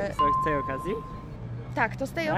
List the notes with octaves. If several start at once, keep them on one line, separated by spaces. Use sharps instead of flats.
C6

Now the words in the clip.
tej, z tej okazji? Tak, to z tej Tak?